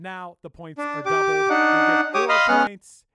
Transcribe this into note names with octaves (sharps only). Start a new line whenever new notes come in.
D4
G4 D6
D4 D#4 F#5
G4 C#5 D6 D#6
D#5 F5 B5 C6 D#6 F6
B3 C#4 F#5 F6